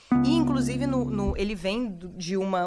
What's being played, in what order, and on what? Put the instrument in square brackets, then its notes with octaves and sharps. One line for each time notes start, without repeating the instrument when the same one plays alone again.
[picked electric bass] C#2 B3